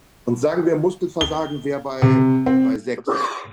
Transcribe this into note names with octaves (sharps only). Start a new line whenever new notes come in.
G7
C3
C4